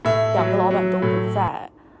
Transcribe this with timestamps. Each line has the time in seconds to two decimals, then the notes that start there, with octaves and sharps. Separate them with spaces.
0.05 A2 E5
0.38 F#3
0.71 F#3
1.02 A2